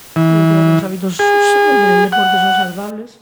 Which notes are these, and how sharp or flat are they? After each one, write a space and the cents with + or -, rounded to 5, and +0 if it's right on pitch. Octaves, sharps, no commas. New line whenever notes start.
E3 -25
G#4 -30
F#5 +10